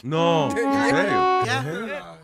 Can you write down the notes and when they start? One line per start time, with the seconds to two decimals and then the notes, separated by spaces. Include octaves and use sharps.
0.16 C#4
0.63 C#4
1.09 F#4